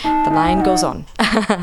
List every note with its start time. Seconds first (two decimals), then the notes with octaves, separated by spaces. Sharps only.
0.04 D#4 A5
0.30 D#4 A5
0.34 G#5
0.57 D#4 F#5 G#5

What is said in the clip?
the line goes on.